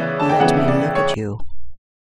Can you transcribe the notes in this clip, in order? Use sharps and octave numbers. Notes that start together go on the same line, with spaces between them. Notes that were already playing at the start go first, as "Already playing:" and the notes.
Already playing: C#3 E3 B3 C#5 D5 E5
A5
G5
C#3 E3 B3 F#5
E5
D5
C#5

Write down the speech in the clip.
let me look at you.